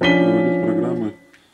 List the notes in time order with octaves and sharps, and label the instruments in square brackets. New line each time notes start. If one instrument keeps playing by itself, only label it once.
[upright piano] F3 C#4 D4 B6 D#7 G7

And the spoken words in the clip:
проводить программы,